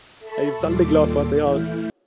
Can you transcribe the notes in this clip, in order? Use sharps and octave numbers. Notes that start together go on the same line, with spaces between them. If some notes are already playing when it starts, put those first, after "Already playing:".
A4 E5 A5 B5 C#6
D#2 A#2 G3 A4 C6 D6
E3 A3 E4 F6 G6